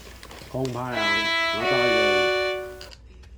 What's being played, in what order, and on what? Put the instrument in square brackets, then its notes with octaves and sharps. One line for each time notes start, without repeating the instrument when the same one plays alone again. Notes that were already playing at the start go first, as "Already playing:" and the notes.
[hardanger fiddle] E4 E5
F#4 D5